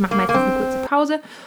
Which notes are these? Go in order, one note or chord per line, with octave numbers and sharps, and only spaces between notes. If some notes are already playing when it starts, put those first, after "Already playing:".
A#3
A#3
C4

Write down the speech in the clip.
mache meistens eine kurze Pause